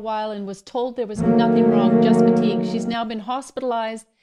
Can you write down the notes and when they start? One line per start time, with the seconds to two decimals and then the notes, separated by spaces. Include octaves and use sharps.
1.17 D#3 F#3 A3 A#3